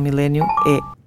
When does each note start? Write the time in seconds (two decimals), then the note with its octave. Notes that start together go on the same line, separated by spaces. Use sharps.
0.41 G#5
0.49 A5
0.57 D6